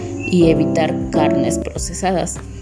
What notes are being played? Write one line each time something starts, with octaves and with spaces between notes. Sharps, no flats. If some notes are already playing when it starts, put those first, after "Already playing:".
Already playing: A2 F#3 A3 C#4 F4
C3 E3 G3 C4 E4
F3 A3 C#4 E4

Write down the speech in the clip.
y evitar carnes procesadas.